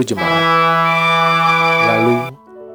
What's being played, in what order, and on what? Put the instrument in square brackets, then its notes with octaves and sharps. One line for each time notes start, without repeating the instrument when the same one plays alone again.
[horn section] E3 [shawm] E4
[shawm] D6